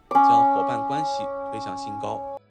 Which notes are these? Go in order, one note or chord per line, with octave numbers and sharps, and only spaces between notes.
C#4 D6